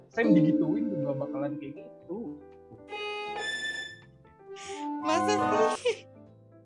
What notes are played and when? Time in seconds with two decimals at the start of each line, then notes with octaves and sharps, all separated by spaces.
0.23 A#3 D4 D#4 A4 C5
2.90 G#4
3.38 A6
4.48 G4
4.73 D4
5.02 G#2 F#5 C6
5.38 B3 D4 D#5
5.51 A3 D#4 G5